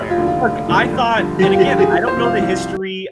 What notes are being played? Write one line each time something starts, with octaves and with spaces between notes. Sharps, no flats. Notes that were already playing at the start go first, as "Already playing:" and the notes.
Already playing: F1
F4
D#2 D3 F3
F4
F1
D#2 D3 F3
G1
G2 D3 F3
G1 G4
F4
G2 D3 F3 G4
G#4
C2 F4
C5
C3 F3
F5
C2